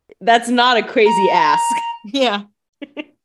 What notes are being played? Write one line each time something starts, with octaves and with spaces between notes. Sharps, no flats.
A#5